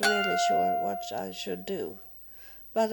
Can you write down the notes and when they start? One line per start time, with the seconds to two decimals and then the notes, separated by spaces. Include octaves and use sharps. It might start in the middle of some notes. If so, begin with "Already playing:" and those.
0.03 F5 F#6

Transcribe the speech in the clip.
really sure what I should do, but